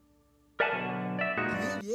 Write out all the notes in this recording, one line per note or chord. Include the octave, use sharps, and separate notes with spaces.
A#4 D5 E5 F#5 G#5 A5
B2 D3 F#3
D5 E5
A#2 G#3 D#4 F#4
G2 D5